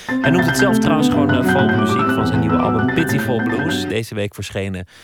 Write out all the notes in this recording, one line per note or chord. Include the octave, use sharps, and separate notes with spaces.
C4 A6
C2 G6
C2 A6
G6
C3
G6
A3
D3
B3
G2
F#2 F#6
F#3
G6
A2 F#6
G6
A2 D6
G3 D6
E6
C4 F#6
E2
E2
B3 E6
D6
F#3
E6
C3 F#6
A6
G3
G6
A2 A6
G6
A2
B3 G6
A6
G2 G6
F#3 G6